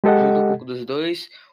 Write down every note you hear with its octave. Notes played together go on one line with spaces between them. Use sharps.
G#3 G4 A4 D#5 F#5